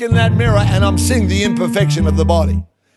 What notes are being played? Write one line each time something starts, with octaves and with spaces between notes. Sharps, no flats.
G2 A#2 E3 F3
G#1 F#2 A#2 D#3
F2 A#3 B3 D4
A#3
D3
E2 G3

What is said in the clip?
in that mirror, and I'm seeing the imperfection of the body.